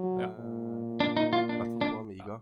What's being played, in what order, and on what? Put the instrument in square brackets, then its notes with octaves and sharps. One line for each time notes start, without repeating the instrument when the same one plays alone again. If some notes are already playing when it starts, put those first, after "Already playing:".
Already playing: [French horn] F#3
A#2
[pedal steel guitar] D4
D#4
F4
D4
D4